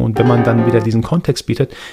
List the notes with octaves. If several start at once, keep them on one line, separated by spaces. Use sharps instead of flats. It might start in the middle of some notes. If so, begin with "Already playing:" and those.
D3 G4
G#4
A1 G4
F3 G4